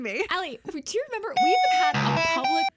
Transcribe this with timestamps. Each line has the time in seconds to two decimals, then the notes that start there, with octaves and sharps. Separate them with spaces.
1.37 F#5
1.94 C#2
2.17 E4
2.44 G5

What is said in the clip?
me. Allie, do you remember we even had a public